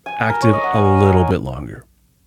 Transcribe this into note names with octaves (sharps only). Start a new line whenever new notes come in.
G#5
A#4
C#5
D#5
F#5
G#5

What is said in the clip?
active a little bit longer.